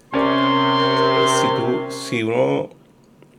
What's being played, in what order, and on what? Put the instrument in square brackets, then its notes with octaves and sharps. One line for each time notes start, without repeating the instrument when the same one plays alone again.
[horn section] C3 [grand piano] C#4 C#5 D5 [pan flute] A#4 [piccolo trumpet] C6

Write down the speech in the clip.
si tú, si uno